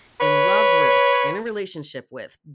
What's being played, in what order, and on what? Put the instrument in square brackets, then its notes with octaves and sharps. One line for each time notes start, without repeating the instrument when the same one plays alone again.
[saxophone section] B4 C#5